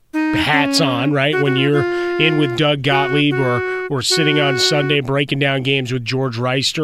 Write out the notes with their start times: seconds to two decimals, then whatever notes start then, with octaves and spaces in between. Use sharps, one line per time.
0.14 D#4
0.53 C#4
1.32 F#4
1.45 F#4
1.58 F4
1.72 F4
2.90 F#4
3.31 F#4
4.10 F#4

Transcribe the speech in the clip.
hats on, right? When you're in with Doug Gottlieb or or sitting on Sunday breaking down games with George Wrighster